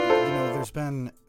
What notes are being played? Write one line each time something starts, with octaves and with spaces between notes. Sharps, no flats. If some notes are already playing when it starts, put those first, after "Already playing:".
Already playing: E4 F4 B4 D5
A4 C5